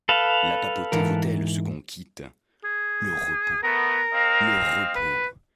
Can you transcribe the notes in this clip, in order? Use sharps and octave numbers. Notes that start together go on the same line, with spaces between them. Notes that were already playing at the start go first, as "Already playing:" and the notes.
A4 B4 F5
G#2 E3 A#4
G#4
A3 B3 A#4
C4 D#5 F5
B4